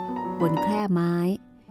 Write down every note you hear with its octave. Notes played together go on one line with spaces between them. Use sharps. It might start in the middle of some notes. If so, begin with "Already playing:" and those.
Already playing: F#3 A5
B3
A#5
F#3
D4 B5
D4 A#5